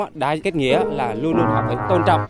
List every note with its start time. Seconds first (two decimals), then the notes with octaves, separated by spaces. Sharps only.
0.70 G#3 A4 A#4
1.32 B1 A2 D#4 C#5
1.75 G#2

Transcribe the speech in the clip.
á, đã kết nghĩa là luôn luôn họ phải tôn trọng